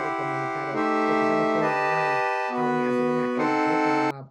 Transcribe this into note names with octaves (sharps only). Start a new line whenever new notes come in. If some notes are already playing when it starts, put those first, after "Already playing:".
Already playing: E4 G4 C5 F#5
A3 D#4 G4 C5 E5
G4 B4 D#5 A5
B3 F#4 B4
C4 D#4 A4 C5 F#5